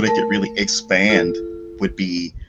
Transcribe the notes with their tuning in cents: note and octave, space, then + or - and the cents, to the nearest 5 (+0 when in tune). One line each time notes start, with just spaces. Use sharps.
A3 +0 A#4 +0 A5 +0
F4 -40 A4 +0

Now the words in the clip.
they could really expand would be